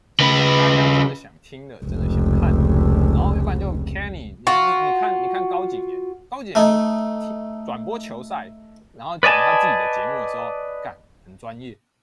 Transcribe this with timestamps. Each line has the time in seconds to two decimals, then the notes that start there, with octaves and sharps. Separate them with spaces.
0.20 C#3 B4
1.84 F1 C#2
4.47 F4 F#4
6.55 A3 D#4
9.23 B4 D5 D#5 G#5 A5